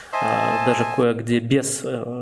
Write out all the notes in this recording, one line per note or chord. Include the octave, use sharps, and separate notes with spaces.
C5 D#5 E5 G#5 A5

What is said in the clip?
даже кое-где без